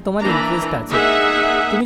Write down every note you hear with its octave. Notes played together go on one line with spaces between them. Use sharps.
E3 A#3 D4 A#5
A#3 D#4 G#4 E5 F#5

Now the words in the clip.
তোমার ইন্টারেস্ট আছে। তুমি